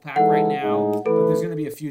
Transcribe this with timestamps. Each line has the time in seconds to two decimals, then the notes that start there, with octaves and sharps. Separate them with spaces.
0.16 E3 G#3 D#4 A4 F#5
0.61 A2 G#3 D#4 G#4
1.05 E3 A3 E4 A4 B4